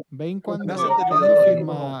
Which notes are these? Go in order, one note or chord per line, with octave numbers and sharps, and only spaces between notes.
D6
A#5
F#5
D#6
D5